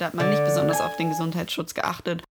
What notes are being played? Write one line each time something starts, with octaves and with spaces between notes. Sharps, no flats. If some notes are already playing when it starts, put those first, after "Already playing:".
D3
G#5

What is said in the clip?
Da hat man nicht besonders auf den Gesundheitsschutz geachtet